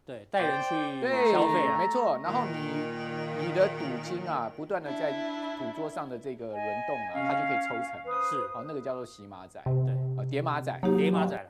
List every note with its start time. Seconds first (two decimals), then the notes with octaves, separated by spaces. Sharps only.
0.39 C5 D5 G5
1.13 A3 A#5
2.26 A#2 D#3
4.83 D4 E4
6.53 D#5 G#5
7.13 C#4 F5
8.06 B4 C5 D#6
9.66 C3
10.83 F#3 A#3 D#4 G4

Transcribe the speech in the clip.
对，带人去消费。没错。然后你你的赌金啊，不断的在。赌桌上的这个轮动啊，它就可以抽成啊。是，哦，那个叫做洗马仔。对，啊，叠马仔，叠马仔。